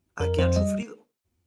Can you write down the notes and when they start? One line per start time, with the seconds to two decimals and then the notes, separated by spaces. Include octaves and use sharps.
0.20 F2 A#4
0.38 F2 C5
0.56 G3 D#5